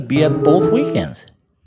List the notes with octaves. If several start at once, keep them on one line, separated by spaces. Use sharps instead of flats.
C3
C#3 G#4
D#3
D3 G#4
D#3
E3 A4